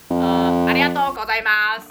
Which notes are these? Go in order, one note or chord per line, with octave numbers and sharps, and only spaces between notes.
F2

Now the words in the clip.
呃，阿里亚多狗仔吗？